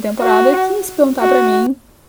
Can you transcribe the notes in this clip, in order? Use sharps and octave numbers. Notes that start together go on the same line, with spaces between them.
F#4
F#4